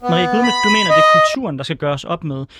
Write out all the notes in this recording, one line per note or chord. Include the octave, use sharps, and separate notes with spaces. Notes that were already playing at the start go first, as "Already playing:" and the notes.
B3
B5
D#5